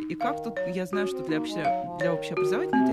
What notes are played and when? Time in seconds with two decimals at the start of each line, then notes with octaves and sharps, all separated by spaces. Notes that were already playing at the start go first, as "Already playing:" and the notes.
Already playing: D#4
0.20 D#3 F5
0.56 F#3 C#5
0.93 C#4 F#4
1.11 C4
1.29 A#3 D#4
1.47 G#3
1.65 F#3 F5
1.83 F3
2.01 D#3 C#5
2.37 D#3 F#4
2.73 C3 C4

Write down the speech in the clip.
И как тут, я знаю, что для, обще, для общеобразовательной это